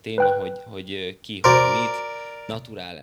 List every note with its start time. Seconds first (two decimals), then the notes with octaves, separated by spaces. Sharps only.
0.18 B4 G5 F#6
1.44 F#4 A#4 C5 D5 C6